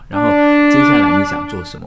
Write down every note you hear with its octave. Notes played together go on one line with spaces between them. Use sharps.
D4